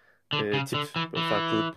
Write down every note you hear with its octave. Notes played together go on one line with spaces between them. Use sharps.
D3
C#3
D3
E3
E3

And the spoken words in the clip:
e, tip farklılık